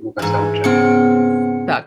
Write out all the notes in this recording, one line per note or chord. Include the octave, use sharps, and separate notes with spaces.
G#2 E3
C#3 B3 C4 C#7